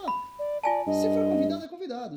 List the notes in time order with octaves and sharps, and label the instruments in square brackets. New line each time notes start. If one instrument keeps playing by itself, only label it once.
[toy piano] B5
[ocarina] D5
[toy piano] F4 G#5 A5 [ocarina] D5
[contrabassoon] G2 [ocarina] D#5